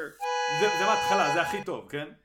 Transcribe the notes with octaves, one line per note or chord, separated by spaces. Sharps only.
B4 G#5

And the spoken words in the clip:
זה זה מההתחלה, זה הכי טוב, כן?